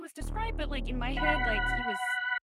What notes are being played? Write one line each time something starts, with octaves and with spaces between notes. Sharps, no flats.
D#1
F#5 B5